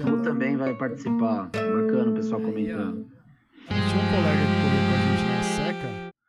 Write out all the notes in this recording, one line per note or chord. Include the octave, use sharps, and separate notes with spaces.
A#3
C#5
A#3
A3 D#5 E5
G2 F3 G#3 G4